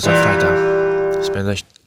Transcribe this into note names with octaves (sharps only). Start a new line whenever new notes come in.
A#2 E3 G3